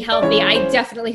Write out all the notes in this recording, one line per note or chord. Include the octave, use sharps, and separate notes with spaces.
D5
E3 G#3 C#4 C#5
C5